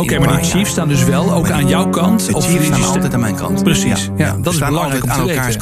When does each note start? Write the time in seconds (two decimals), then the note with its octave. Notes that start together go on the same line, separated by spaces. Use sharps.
0.14 F2 C#3 E3
0.51 F3
0.89 F2 C3 F3
1.62 F#2 C#3 F#3
1.99 F#3
2.36 F#2 C#3 F#3
3.09 F#2 C#3 F#3
3.46 G3
3.83 G2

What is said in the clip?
Oké, maar die jaar. Chiefs staan dus wel ook die- aan jouw kant. De of Chiefs staan altijd aan mijn kant. Precies, ja, dat is staan belangrijk altijd om te aan elkaars weten.